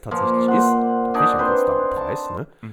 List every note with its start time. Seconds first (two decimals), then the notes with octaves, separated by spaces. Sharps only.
0.11 A#2 F3 A#3
0.48 C5 F#5
1.14 D4 D#4 G#4 D5
1.38 C4 B4 C5
1.96 A5